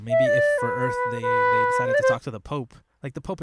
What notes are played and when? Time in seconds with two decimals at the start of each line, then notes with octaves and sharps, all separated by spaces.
0.10 E5
0.26 D5
0.58 B4
1.22 B4
1.85 C5
1.94 D5
2.02 C5